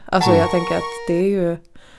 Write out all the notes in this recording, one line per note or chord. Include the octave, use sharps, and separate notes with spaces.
A#4 F#5 A5 A#5 C#6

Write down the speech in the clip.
Alltså Mm. jag tänker att det är ju...